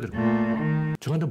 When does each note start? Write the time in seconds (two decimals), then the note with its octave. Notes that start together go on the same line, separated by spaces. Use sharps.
0.14 A#2 A3
0.57 D#3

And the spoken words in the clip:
되는 거예요. 정한